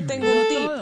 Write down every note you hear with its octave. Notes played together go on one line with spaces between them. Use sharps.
A4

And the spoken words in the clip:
Le tengo un tip